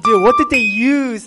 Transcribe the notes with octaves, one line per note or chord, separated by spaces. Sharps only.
D6
D#7